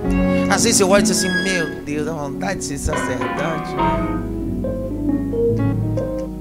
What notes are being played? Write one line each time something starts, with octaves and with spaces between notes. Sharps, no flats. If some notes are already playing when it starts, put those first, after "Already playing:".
C#5
A#2
A3
G#6
G2 C4 B4
F4 G4 B4
E3 F3 G3 B3 C5 C#5
B1 G3 G#4 C5 E5 A#5
F3 D#4
F#2
C5
D4
C#4
A#4
A2
C5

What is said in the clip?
Às vezes eu olho e digo assim: Meu Deus, dá vontade de ser sacerdote, né?